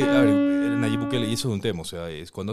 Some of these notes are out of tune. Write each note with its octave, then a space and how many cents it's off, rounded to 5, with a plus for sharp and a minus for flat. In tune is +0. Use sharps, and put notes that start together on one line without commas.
C#4 +40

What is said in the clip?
que, a ver, el Nayib Bukele, y eso es un tema, o sea, es cuando